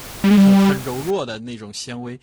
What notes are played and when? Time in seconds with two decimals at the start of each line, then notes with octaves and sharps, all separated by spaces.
0.24 G3
0.31 G#3
0.37 G3